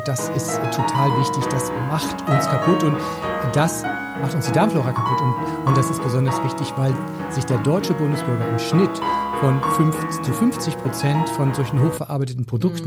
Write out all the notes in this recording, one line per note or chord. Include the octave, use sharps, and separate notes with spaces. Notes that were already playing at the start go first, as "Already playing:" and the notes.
Already playing: D#5
G#2 E3 G#3 B3
A#2 A#3 C#4 E4 E5
G#5
D#2 D#3 G#3 A#5
B5
G#2 F#3 A#3 B5
C#2 B2 F#3 B3 D#4
C#2 C#3 G#3
F#2 C#3 G#3 C#4
D#5
G#2 D#3 F#3 C#4 E5
D#5
G#2 D#3 F#3 A#3 D#4 C#5
E2 B2 G#3
C#2 B2 F#3 A#3 D#5
A#2 G#3 D#4
C#3 G#3 C#4 F#5
F#2 E3 A#3 E4
F#2 E3 G#3 B3 E4 G#5
G#2 F#3 C#4 E4
C#6
D#2 D#3 A#3 C#4 B5
E2 D#3 A#3 E4
F#2 E3 G#3 C#4 E4 C#6
B2 G#3 B3
B2 F#3 C#4 E4 A#5
B2 G#3 C#4
F#2 D#3 F#3 C#4
E2 C#3 E3
F#2 D#3 G#3 C#4
C#3 F#3 A#3
C#3 E3 B3 E4
A#2 A#3 E4
B2 G#3 C#4 E4
C#2 B2 G#3 B5
C#2 B2 A#3
E2 D#3 A#3 C#4 C#6
D#2 C#3 E3 G#3
D#2 D#3 A#3 C#4
A#2 F#3 B3
E2 C#3 G#3 C#4 E4
G#5
A#2 A#3 E4 A#5
C#2 B2 G#3
B2 F#3 B3 D#4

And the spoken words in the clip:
Das ist total wichtig. Das macht uns kaputt und das macht uns die Darmflora kaputt und, und das ist besonders wichtig, weil sich der deutsche Bundesbürger im Schnitt von fünf zu 50 Prozent von solchen hochverarbeiteten Produkten